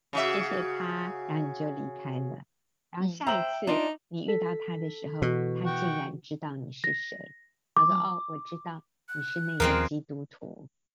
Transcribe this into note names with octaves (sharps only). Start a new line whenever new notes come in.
C#3 F#4 E5
C5 E5 G5 A#5 E6 F#7
D4 D#4 F4 G5
A4 B6
B2 E3 F#4
F#5 G5 C#6
A#6
D6
F#6
D#2 F3 G#3 C4 C#4 A#4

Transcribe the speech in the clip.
谢谢他，然后你就离开了。然后下一次你遇到他的时候，他竟然知道你是谁，他说：“哦，我知道你是那个基督徒。”